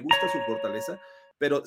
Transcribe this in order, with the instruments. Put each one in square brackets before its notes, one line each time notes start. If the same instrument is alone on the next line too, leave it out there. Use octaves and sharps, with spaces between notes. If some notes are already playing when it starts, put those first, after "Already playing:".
[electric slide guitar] C#5 A#5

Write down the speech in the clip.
gusta su fortaleza, pero